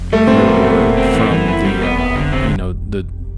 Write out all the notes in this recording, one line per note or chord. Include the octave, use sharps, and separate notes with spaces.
G3 A3
A#2 C4
B3
G3 A#3
A#2 A3
A#2
C4
E3
E3
E4
G3
B3
B3
D3
C4